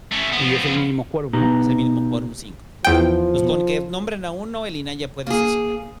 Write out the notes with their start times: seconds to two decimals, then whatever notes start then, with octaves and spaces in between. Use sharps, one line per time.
0.12 A3 C#4
0.32 F3 B3
1.33 B2 B3 D#4 G4 A#5
2.85 E2 F3 G5
5.27 A#3 G#4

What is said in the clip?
Y es el mínimo quórum, ¿no? Es el mínimo quórum 5. Entonces, con que nombren a uno, el INAI ya puede sesionar.